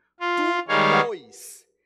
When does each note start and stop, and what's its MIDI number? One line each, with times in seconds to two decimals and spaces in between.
0.20 0.59 65
0.68 1.00 51
0.68 1.00 55
0.68 1.00 56
0.68 1.00 73
0.68 1.00 77